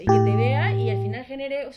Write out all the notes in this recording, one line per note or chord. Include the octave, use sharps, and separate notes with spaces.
A2 G4